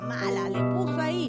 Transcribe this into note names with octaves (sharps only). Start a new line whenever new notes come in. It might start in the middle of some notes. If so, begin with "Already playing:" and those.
Already playing: B2 D5
G3
B2 E5
D4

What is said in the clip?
mala, le puso ahí.